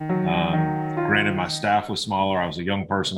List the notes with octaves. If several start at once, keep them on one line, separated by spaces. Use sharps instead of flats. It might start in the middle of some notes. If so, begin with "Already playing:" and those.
Already playing: D#3
F#3
D#3
F4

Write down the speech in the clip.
Um, granted, my staff was smaller. I was a young person.